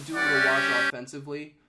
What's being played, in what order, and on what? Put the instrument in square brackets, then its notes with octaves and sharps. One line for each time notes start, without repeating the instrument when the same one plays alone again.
[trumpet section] G3 C#4 G4 D5 F#5